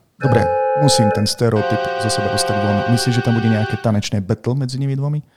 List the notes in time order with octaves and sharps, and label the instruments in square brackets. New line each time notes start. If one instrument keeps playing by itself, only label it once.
[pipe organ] A4 B4 C5 D5 G#5
[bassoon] F3 [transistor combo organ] F#4 G4